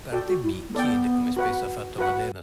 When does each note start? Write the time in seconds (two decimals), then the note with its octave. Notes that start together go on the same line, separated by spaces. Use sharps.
0.12 F#4 A4 D5 G5
0.28 F#4
0.44 E4
0.69 A3
0.75 B3 A4 D5 G5
1.37 F#4 B4 F#5
1.98 F#4 B4 F#5